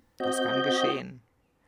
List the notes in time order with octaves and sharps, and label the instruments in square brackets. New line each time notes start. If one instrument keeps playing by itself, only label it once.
[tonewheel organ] C4 F#4 D#5 G6